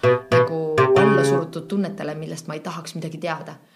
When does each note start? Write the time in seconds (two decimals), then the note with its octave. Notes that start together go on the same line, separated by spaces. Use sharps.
0.03 B2
0.32 B2
0.78 C3
0.96 C#3